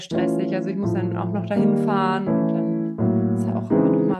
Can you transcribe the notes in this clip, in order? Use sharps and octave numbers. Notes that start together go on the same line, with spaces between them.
E3 A3 C#4 F4
A2 F3 A3
D#3 G3 A#3
E3 A3 C#4 E4
A2 F#3 A#3
C#3 E3 G#3 C4 D#4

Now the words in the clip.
stressig. Also, ich muss dann auch noch dahin fahren und dann ist ja auch immer noch mal